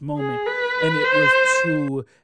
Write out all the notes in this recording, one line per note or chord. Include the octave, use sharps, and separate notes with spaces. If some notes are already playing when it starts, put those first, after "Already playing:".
G#4
B4
C5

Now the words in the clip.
moment and it was to